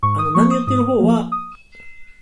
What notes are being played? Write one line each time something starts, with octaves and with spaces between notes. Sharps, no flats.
G#2 C#6
D#6
F3 A#3 C#6
D#6
G#2 D#6
F3 A#3
D#6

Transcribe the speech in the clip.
あの、波打ってる方は、